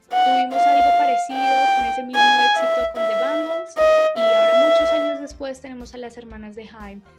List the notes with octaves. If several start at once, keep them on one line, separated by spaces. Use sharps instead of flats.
F#5
F5
G5
G#5
E5
E5
D#5
E5